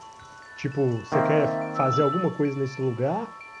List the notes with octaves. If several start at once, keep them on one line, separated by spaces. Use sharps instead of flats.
D#3 A#3 C4 E5
E6